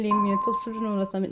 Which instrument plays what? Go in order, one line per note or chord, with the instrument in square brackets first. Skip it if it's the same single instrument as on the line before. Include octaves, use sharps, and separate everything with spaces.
[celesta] C6